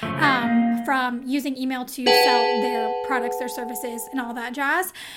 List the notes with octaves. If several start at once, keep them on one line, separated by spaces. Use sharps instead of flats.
C#3 F3 A3
D#4 G4 D#5 F5
A#3
G#4 B4 F#5 G5 A5